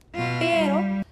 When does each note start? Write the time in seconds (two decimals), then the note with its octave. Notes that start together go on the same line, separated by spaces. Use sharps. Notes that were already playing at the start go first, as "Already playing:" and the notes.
0.15 B2 F4
0.56 G3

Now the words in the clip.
pero